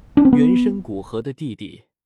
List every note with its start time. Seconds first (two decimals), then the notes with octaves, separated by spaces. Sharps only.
0.17 D4
0.25 C4
0.33 B3